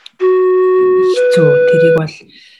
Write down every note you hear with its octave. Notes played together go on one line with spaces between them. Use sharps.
F#4
B4